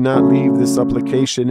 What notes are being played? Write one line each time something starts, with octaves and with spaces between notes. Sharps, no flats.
C#3 F#3 A3 C#4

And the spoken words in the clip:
not leave the supplication